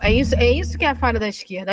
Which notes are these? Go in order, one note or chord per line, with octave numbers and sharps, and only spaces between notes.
D#2 A3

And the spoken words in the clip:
É isso, é isso que é a falha da esquerda.